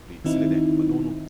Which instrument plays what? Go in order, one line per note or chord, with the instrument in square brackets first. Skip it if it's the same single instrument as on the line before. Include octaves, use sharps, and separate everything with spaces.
[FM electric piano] D#3 C4 D#4 E4